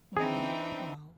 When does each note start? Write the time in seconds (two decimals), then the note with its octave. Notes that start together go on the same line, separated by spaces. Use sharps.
0.17 E3 C4 D4 D#4 G#4 G5